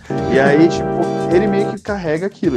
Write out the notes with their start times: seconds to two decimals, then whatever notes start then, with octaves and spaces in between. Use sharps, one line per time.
0.10 C#3 G3 A#3 E4 G4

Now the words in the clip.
E aí, tipo, ele meio que carrega aquilo.